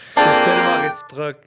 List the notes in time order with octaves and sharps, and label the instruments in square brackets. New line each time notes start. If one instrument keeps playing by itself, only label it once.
[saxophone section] F2 A#3 [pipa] D4 [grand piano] G#4 D5 A5 [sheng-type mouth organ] G5